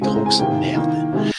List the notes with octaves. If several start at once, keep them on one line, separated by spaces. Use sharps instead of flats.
C#3 G#3 C4 G#5
A#5
G#5
C3 D#3 A#3 G5
D#3 A#3
C3 D#3 G#3